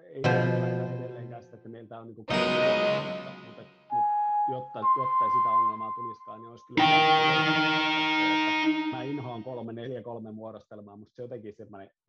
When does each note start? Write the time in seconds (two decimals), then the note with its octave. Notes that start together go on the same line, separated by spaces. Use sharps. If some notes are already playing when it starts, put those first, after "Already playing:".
0.24 B2 F3 C5
2.30 C#2 F#3 G#3 B3 D#4 A#4 D#5
3.92 G#5
4.84 C6
6.78 D#4 G5